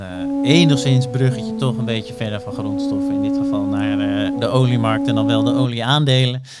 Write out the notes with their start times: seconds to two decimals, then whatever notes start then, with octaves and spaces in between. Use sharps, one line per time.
0.10 C#4
0.71 B3
1.31 A3
1.91 B3
2.52 C#4
4.33 B3
4.63 C#4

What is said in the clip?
uh, enigszins bruggetje toch een beetje verder van grondstoffen. In dit geval naar uh, de oliemarkt en dan wel de olieaandelen.